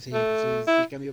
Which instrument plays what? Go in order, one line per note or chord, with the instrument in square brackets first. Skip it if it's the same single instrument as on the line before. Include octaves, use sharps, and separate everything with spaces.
[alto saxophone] A3
E4